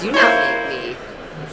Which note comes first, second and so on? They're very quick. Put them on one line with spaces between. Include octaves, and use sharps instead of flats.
C#5 C5 E4 A#3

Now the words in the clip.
do not make me